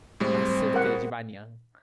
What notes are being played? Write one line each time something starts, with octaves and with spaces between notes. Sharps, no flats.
A2 G3 G#3 C4 C5
A#4 F#5